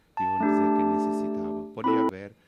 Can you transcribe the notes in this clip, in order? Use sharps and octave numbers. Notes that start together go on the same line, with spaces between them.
A5
A3 D4 G4
C4 E4 A4 B5